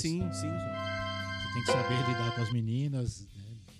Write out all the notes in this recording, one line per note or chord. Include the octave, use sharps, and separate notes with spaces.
G2 C4 E5
C6 G6
F4 B4 C5 G5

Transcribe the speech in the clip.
sim, É sim. monstruosa. Você tem que saber lidar com as meninas, né,